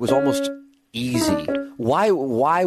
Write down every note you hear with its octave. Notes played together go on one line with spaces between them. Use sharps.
C#4
E4
D#4
D4
C#4